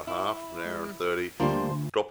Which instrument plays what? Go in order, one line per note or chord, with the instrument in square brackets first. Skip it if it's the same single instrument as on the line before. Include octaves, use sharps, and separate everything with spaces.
[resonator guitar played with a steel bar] E4
[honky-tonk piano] D2 F4 [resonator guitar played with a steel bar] F3 C5 [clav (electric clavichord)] G3 A#3